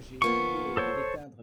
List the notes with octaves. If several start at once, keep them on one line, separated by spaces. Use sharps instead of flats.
F3 A#3 B3 C#6
A4 C5 C#5